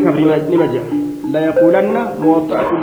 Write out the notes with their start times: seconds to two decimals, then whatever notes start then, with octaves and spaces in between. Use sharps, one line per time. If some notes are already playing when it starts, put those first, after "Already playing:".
Already playing: D4
0.25 A#4
0.58 F4
0.92 D4
1.24 D#4
1.56 C5
1.90 G4
2.22 D#4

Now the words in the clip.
kafri nima je'a layaquulanna muwaxa'atu